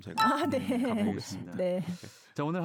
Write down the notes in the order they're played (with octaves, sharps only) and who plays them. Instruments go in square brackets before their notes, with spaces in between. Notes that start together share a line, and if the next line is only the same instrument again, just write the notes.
[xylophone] A5 E6 A6